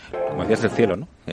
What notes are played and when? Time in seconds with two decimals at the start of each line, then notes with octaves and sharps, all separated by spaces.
0.13 A4 C5 D5 E5 G5 G#5
0.27 G#2 D3
0.43 G3 A3 D#4 F4
0.71 C3 G#4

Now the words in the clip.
como decías, el cielo, ¿no?